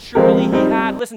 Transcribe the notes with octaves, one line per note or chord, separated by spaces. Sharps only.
F3 G#3 C4 G4 A#4
G3 C4 D#4